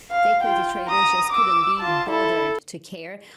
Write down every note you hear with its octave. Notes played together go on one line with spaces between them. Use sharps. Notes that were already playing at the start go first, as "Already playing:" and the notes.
F5
F4 G5
A#5 D#6
D6 E6
F4 A5
E4 A4